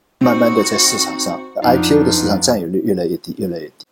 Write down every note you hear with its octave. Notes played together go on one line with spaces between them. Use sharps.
C4 D#4 F#4
F2 B3 D4 D#4 F4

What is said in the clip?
慢慢的在市场上 IPO 的市场占有率越来越低，越来越低。